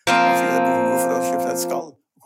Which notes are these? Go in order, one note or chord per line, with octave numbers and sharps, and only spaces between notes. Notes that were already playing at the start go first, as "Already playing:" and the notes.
F3 A#3 C4